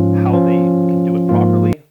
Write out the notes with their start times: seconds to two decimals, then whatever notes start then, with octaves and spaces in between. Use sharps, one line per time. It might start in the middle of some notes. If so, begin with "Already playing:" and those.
Already playing: G#2 F3 C#4 F4
0.33 F3 C#4 F4
1.29 G#2 F3 A#3 F4